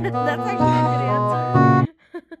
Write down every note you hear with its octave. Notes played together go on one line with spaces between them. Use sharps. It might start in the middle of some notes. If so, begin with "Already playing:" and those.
Already playing: A#2
B3
B3
B2 D#4
B3
G#3
B3
A#2 C#3 F#4